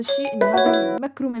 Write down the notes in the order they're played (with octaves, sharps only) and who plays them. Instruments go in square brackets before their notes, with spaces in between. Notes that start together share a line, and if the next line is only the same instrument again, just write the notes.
[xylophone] C#5
G#5
[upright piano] B4 [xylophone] E5
[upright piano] F#4 [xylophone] C#5
[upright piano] E4
[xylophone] C#5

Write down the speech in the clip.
الشيء إنه هذا مكرمة